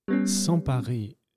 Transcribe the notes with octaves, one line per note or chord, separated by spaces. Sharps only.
G3 B3 C#4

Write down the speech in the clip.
s'emparer